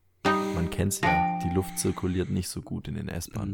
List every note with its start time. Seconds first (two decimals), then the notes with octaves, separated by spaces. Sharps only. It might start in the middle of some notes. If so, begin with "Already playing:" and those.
0.25 G3 D#4 G5
1.03 F3 D4 G5 A#6